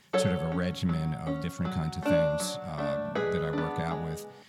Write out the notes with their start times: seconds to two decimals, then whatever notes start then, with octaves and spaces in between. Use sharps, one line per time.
0.13 F#3 A4 C#5
0.52 C#4
0.89 F#3
1.27 C#4
1.65 F#3
2.03 A3 D4
2.40 F#3
2.78 A3 D4
3.15 G#3 G#4 B4
3.53 B3 D4
3.91 G#3